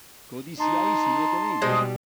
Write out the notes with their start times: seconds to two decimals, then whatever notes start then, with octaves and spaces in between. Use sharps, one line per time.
0.60 D#4 A5 A#5 C6
1.62 B2 G3 G#3 C4 D#5